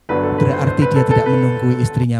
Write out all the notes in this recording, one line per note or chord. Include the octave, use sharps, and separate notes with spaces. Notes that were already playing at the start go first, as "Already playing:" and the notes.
G1 G2 D3 F#3 B4
A4
B4
C5
C5
B4
A4
A4
B4